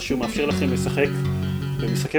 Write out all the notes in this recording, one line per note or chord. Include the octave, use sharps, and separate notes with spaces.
B3
A3
G#3
F#2 F#3
C#3
C#3
C#3
F#2
C#3
C#3
C#3
F#3